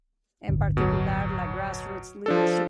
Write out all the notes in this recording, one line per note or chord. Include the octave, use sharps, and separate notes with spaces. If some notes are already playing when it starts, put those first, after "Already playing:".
D1 G1 D3
B2 F#3
F3 D4 A4